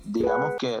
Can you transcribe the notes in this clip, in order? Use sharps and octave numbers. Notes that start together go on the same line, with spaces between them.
G#4 B4 F#5